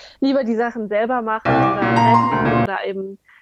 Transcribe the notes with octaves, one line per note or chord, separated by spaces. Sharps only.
C2
D6
A#2
A#5
C6
D2
A#2